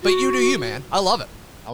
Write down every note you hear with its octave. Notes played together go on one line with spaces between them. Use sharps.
F#4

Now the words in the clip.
but you do you, man. I love it. I'm